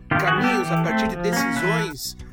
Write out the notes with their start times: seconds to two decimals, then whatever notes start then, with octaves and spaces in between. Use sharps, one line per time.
0.11 D#3 F4 G4
0.27 F#4 G#4
0.36 G3 B3
0.44 G4 A4
0.60 E3
0.84 A3 C4
1.08 F3
1.33 A#3 C#4
1.56 E3 A4 B4